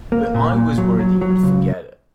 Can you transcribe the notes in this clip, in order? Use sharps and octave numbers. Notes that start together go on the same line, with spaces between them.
A#3
A#2
A#2
F#3
F#3
F#3
C#2